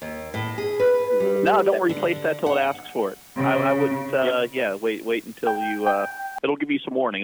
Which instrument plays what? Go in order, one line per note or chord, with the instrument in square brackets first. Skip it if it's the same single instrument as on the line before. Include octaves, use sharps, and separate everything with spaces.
[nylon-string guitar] D#2
A2
G#4
B4
G3
D3
F#5
[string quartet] C#3
[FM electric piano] G5
G5